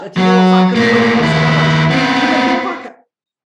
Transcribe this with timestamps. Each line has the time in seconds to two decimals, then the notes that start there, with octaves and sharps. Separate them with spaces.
0.17 F#3 F#4
0.75 A2 A#3
1.20 D#2 E4
1.90 B3 C4